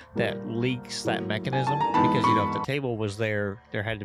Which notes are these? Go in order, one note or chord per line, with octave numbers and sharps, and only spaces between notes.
A#2 G3 A#3
A2 F#3 A#3
G#5
A5
A#5
G#2 E3 G#3 B3 A5 B5
B5 C#6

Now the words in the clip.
that leaks that mechanism because you know if the table was there, there had to